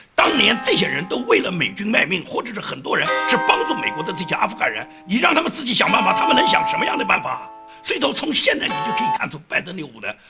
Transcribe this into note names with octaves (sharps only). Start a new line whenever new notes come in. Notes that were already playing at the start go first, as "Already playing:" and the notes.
C4 E4 G#4
D#4 G4 C5
C#4 E4 A4
F#4 A4 C#5